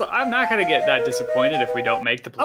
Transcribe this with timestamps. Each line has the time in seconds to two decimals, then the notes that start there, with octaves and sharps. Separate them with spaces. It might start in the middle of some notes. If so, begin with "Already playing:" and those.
0.20 F5
0.42 A5
0.61 F5
0.80 D#5
0.97 A#4
1.09 B4
1.27 D#5
1.53 G5
1.67 B4
1.85 G5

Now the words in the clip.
I'm not gonna get that disappointed if we don't make the Oh.